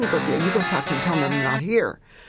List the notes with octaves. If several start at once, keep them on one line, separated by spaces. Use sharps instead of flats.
C2
F#3 A#3
F4 G#4
F#3 A4
F#3
A3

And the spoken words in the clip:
He goes, Yeah, you go talk to him. Tell him I'm not here.